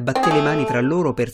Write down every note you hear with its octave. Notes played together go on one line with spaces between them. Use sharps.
C4
G#4
A3